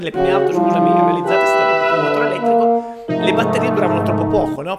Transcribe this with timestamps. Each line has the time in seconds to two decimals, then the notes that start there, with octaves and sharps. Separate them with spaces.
0.15 C#3 F#4 G4
0.53 F3 G3 E4
1.26 G4 B4 E5
1.98 D3
2.40 A#3
3.08 G#2 C3 F3 A3 D#4 A#4 E5